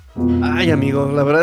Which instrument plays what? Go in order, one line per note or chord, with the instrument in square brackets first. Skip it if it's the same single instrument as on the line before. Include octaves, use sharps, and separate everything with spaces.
[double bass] F2 [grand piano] B2 G#3 B3 F4
[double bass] G#2
[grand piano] D3